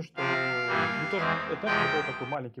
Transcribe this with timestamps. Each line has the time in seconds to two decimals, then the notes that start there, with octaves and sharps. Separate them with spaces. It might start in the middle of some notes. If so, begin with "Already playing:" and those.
0.16 C3 F3 C4 F5
0.67 G2 E3 G3 A#3
1.16 E2 E3 G#3 C4
1.64 E2 C3 F3 G#3 G5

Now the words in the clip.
что, ну, тоже, это, знаешь, это был такой маленький